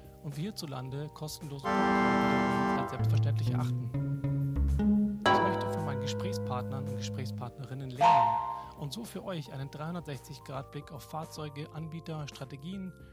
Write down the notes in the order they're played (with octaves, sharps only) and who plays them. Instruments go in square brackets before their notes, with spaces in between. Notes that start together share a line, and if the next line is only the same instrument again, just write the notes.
[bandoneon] E2 G3 G4 A4 F5 C6
[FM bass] A2
B2
C#3
C#3
C#2
G#3
[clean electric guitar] G#2 A#5 [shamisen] E4 [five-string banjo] F#4 G5 B5 [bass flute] B4
[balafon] F5 A5 A#5 C6